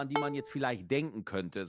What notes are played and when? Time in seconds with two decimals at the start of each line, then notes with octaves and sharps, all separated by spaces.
0.16 A4